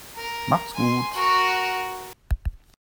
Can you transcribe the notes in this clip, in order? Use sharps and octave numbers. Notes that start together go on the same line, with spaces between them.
A#4
G#5 C6
F#4 A#4